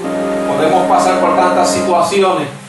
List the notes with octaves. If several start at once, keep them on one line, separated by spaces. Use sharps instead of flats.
G3 C#4 D#4 A4 D#5 F5